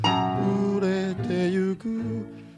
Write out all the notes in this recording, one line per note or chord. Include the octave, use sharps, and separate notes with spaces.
F#2 A#5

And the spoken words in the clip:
売れてゆく。